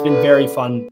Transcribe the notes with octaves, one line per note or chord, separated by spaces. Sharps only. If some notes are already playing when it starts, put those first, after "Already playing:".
Already playing: D3
B4